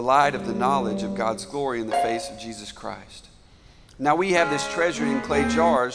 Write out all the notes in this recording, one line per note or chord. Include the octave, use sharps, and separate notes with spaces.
C#2 A#2 G3
C#5 F5
G#3 C#4
G#3 A#3 B3
D#2 C4 G#4